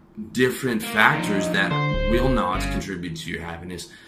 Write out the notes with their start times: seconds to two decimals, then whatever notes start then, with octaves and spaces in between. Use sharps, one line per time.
0.84 A#3
1.15 A#2 F3 D#4
1.71 D3 C5
1.94 D1
2.55 G1 C#3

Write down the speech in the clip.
different factors that will not contribute to your happiness